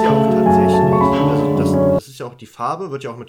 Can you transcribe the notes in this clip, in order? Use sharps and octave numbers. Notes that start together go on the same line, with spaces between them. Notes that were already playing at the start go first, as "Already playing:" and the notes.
Already playing: A3 A5
C#3
F#3
F#2 G#5
A3
A5
C#3
C#6
C#4 B5
D3
G#3
F#2
C#4